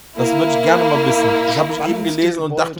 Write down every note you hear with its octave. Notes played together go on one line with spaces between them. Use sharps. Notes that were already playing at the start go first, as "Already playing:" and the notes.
A#3 E4